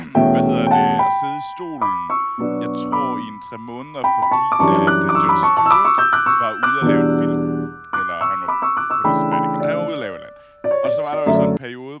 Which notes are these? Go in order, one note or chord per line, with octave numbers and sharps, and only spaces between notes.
E2 B2 A3 C#4 E5 G5
G5
F#5 A5
G5 B5
B5 D6
C#6 E6
B2 F#3 B3 D4
B5 D6
G5 B5
B5
A5 C#6
D6
F#2 E3 G3 D4 A5 C#6
D6 F#6
D6
C#6 E6
B5 D6
A5 C#6
A5 C#6
E6
B5 D6
C#6 E6
E6 G6
D6 F#6
C#6 E6
D6 F#6
E2 B2 G3 D4
D6 F#6
C#6 E6
B5 D6
C#6 E6
D6 F#6
C#6 E6
C#3 E3 A3 D4 G5 B5
G5 B5
D5
D5
C#5
D5
D5
F#2 D3 A3 E5
D5